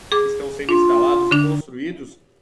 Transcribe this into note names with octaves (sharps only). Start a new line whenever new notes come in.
G#4 D6
D4 F4
D3 D4